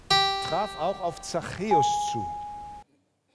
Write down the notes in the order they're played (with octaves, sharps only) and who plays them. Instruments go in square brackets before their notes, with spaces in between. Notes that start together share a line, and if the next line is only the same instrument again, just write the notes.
[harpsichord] G4
[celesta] G#5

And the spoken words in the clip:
traf auch auf Zachäus zu.